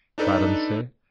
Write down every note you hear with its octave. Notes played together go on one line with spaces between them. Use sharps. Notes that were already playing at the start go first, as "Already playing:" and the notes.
D4 D#4 A4 B4 D5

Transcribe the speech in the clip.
فرانسه،